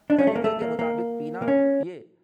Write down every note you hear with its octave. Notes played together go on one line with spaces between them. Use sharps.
D4
C#4
A3
A#3
A3
A#3
A#3
A#3
C#4